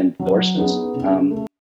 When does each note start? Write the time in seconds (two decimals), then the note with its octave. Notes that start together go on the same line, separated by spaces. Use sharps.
0.20 F#3
0.57 B3 D#4 G#4
0.94 C#3
1.31 A3